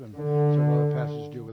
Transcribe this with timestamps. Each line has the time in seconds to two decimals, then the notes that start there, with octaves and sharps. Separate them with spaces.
0.16 D3